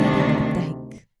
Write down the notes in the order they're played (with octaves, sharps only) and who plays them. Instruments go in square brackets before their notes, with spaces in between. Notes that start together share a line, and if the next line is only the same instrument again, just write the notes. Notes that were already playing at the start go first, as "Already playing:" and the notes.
Already playing: [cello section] D2 C3 D#3 D4